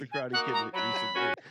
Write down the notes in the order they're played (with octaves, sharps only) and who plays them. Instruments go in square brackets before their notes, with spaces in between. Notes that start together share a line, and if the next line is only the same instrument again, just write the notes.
[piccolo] G#5
[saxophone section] A#3 D#4 F#4 [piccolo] F#5
[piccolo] A#5
[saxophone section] F#3 [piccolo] B5
[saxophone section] C#4 F#4